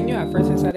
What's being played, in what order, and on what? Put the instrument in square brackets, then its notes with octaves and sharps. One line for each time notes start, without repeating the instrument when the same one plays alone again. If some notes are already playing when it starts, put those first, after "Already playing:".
Already playing: [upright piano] D#2 D3 G3 F4
D#2 D3 G3